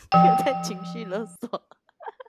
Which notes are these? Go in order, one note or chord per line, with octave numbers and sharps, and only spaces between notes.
F3 G5